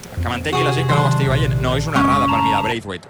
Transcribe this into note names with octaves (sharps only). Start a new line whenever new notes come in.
F2 C4
C3 F#4 G#4
F1 D#3 F#3 D4 C5
A#1 A#2 D#3
F#1 C#3 G#3 C#4
A5 A#5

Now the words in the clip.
que m'entengui la gent que no ho estigui veient. No, és una errada per mi de Braithwaite.